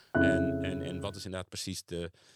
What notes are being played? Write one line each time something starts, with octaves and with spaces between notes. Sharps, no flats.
F2 C#3 E4 F#6